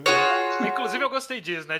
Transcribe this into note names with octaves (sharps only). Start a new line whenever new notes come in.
F4 F#4 G#4 C#5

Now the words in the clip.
né? Inclusive, eu gostei disso, né?